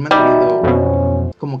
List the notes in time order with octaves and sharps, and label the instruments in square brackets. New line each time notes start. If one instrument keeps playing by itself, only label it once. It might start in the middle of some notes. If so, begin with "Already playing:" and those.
[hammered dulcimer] B2 E3 [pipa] G3 [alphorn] D#4
[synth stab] F2 B2 [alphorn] C#4 [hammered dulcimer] C5